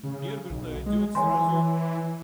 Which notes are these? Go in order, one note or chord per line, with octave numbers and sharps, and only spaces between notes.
C#3
B1
G#3
E3 C#5 G#5 C6